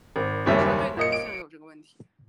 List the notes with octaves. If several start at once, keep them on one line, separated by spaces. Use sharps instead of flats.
G#1
F#1 D#2 G3 C#4 E5
A#2 D#5 C#7
D7